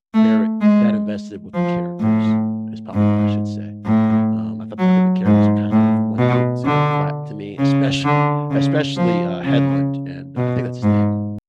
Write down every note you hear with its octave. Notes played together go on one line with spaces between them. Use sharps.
A3
G#3
F3
A2
G#2
A2
F#3
G#2
A2
B2
D3
C#3
D3
C#3
F3
C#3
B2
G#2